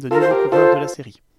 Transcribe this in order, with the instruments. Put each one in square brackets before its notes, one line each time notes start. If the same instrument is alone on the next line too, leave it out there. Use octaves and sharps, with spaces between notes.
[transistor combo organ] F4 A4 [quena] A#4
[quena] C5
[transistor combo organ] G4 A#4
[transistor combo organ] F4 A4 [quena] C5